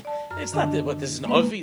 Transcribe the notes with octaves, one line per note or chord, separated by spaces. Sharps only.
D5 A5
F#2 F6
D3 D#3 D4 D#5 A5
G#3 A#3 B3 B4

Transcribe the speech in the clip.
it's not that. What this is an avi.